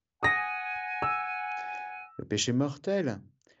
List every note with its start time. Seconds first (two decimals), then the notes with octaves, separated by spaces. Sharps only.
0.23 F#5 G#5 D#6 A#6
1.02 E6